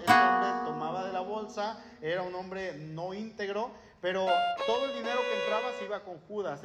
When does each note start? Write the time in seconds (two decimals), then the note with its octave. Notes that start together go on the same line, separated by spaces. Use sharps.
0.07 A#3 B3 F#4 G#4
4.27 F5
4.58 C#5
5.05 B4 C#5